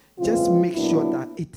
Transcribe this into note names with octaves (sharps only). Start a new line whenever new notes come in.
C#3 E3 G#3 C4 F4
A#2 F#3 B3 D4 E4